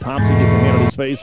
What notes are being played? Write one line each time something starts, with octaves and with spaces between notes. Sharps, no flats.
E2 G#2 B2 A3